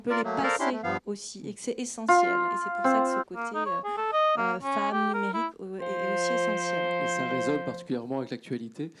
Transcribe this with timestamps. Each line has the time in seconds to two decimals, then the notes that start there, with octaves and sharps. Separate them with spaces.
0.10 F4 A#4 D5
0.24 F#3 A3 A#3
0.43 A4 A#4 C5 D5 F5 A#5
0.60 C#4 D4 E4 G4 C6
0.72 A3
0.84 G2 F3 B3 F5
2.08 F4
2.84 C4
3.35 A#3
3.54 D#4
3.66 C#5
3.84 G#4
3.97 A4
4.13 D#5
4.38 A#3
4.63 C#4
4.92 G4
5.14 A#4
5.34 E4
5.80 F3 C5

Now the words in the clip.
peut les passer aussi, et que c'est essentiel. Et c'est pour ça que ce côté euh, euh, femme numérique euh, est aussi essentiel. Et ça résonne particulièrement avec l'actualité.